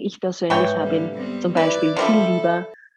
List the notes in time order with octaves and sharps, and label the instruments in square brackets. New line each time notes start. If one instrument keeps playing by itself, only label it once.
[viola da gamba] G#2 [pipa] E3 C#5 G5
[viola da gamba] D3 G3 A#3
G3 B3 C4
[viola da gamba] E4 D5 [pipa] B4
[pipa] F3 G3 E4 [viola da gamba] A4